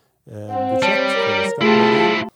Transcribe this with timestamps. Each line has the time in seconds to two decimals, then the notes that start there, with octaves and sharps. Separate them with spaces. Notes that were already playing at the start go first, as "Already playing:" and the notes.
0.49 C4 F#5
0.82 G3 C#5 A5
1.16 A#4
1.61 A3 E4 F4 G4 G#4 C5 A5